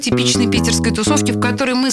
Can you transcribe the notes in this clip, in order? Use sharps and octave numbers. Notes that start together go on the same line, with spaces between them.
B2
G2
E2
G#2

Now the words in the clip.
типичной питерской тусовки, в которой мы